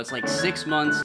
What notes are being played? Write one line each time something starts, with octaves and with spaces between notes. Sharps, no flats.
A6
E2 D3 A3 C#4
G#6
F#6
D3 A3 F#6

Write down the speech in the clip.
It's like six months.